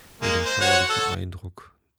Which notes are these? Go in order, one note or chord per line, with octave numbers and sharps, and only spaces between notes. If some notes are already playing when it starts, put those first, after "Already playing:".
G#3 A#3
C5
F#4 C#5 F#5
A4